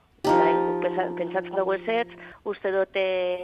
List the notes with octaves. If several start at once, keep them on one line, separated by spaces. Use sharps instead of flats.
F3 D#4 G4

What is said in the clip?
Bai, guk pentsatzen dugu ez uste dute